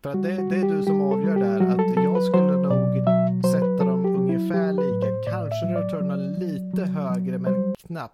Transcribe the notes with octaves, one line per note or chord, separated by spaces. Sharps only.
G3 F#4
F#4
G3
G4
G3 G4
A4
G3
G4
F#3 F#4
A4
F#3 A4
B4
F#3 C5
B2 D5
F#3 E5
F#3 C5
B4
F#3 A4
G4
F#3
E4
F#3 G4
B4
A2
C5
A2 D5
E5
F#3
D5
F#3
F#3
F#3
F#3
G3 C5